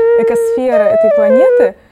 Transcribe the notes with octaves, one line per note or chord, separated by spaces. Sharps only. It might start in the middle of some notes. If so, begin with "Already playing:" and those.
Already playing: A#4
D#5
E5
D5
C5
B4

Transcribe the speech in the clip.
экосфера этой планеты,